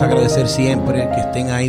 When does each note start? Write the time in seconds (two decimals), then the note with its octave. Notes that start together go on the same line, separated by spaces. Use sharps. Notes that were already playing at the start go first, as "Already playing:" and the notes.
Already playing: F1 D#2 D#3 F5
0.11 A#4
0.31 D#5
0.70 F2 C#3 G#3
0.86 C#5
0.98 D#5
1.11 F5